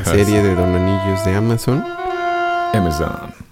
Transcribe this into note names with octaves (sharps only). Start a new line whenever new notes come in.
F4
E4
F4
E4
F4
F4
F#4
F4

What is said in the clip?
Ajá, serie sí. de Don Anillos de Amazon. Amazon.